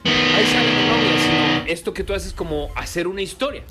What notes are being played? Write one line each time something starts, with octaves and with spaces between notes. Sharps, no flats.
D#3 B3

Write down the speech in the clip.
ahí sale la novia, sino esto que tú haces como hacer una historia.